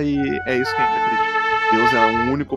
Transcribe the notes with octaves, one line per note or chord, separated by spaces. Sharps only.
F#5
A4